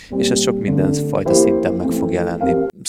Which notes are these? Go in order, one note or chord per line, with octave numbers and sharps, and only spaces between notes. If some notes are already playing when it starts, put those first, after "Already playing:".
A#2 G3 C4
D3 A3 D4
F3 A#3 E4 G4 C5
E3 A3 C4
F3 C4 G4 A#4 F5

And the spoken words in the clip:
és ez sok mindenfajta szinten meg fog jelenni.